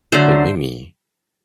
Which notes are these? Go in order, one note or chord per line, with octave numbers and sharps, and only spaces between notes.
D3 F#3 A3 C5